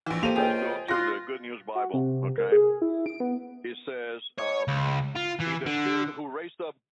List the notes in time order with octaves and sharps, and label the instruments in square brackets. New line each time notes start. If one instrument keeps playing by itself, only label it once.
[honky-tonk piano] A#1 E3
[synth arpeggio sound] A#3 [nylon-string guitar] G4 A4 C5 [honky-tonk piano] D#7 F7
[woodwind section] C#2 F4 G5 [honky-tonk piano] G#4
[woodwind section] F4 [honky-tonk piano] F#6 A#6
[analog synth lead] F#4
C3
A#4
G#4
E4
D7
B3
[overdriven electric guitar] C#5
C#2
F4
E3
D3